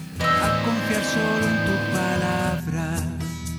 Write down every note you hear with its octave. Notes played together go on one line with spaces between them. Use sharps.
D3 E3 B3 C5 D#5 E6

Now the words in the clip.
a confiar solo en tu palabra.